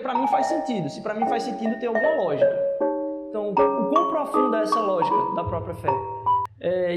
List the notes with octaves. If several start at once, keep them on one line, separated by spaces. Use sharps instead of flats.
A#5
G#5
G5
E5
E4 A#4 C#5 D#5
G5
C#4 E4 G#4 C#5 E5
E5
E5
G4 A#4 C#5 D#5
C#5
D#4 G4 C#5
C#4 G#4 C#5 A#5
C#6
D#4 G#4 B4 D#6
C#6
A#5
E4 G#4 B4 B5
G4 B4 A#5
B5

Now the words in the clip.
para mim faz sentido. Se para mim faz sentido, tem alguma lógica. Então, o quão profunda é essa lógica da própria fé? É,